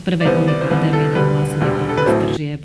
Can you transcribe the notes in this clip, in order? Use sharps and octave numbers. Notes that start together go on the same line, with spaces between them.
D5
C2 C3 E3 B3 C5
D5
C5
C2 C3 E3 B3 B4
A4
E1 D2 D3 G3 B4
E1 D2 D3 G3
A4
B4
A1 A2 F#3 A3 C4 C5